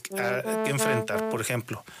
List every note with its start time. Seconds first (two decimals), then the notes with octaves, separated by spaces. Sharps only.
0.11 G3
0.45 A3
0.78 A3
1.12 A3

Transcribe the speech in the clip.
que enfrentar. Por ejemplo,